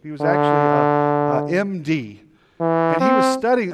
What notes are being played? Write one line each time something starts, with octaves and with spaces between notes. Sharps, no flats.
D3
E3
C4